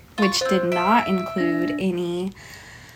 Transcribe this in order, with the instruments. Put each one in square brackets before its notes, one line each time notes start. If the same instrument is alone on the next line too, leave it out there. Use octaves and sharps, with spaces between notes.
[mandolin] F4 C#6
[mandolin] C4 F4 [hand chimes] C5
[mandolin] E5 [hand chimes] D7
[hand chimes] D4 A#6